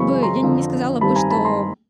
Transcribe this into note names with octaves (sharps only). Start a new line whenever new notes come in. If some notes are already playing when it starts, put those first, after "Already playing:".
Already playing: F#2 C#3 E3 G#3 C4 B5 C#6
A#5 C6
F2 D3 F3
G2 D#3 G3 C4 A5 B5
G#5 A#5
A5 B5
A#5 C6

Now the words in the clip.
бы, я не сказала бы, что